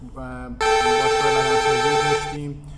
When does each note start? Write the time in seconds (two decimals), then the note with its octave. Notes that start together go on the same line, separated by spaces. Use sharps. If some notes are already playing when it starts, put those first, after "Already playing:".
0.61 A4 G5